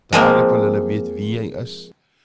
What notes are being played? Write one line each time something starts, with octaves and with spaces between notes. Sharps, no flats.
F3 G#3 A#3 C4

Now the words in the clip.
Dadelik wil hulle weet wie jy is.